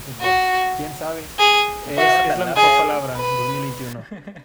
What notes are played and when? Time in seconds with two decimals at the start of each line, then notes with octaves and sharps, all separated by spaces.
0.21 F#4
1.39 G#4
1.98 F#4
2.56 G#4
3.16 B4